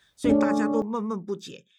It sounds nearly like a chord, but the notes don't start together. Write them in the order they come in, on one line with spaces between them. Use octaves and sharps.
D4 A3 C#4